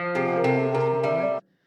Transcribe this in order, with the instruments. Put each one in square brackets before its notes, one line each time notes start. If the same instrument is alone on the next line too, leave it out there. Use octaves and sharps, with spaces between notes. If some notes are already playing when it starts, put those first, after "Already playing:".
Already playing: [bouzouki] F3
[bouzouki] C3 [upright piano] G#4
[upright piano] A#4
[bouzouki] C3 [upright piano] A4
[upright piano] A4
[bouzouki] C3 [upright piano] A#4
[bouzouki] G3 [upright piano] E5
[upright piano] D5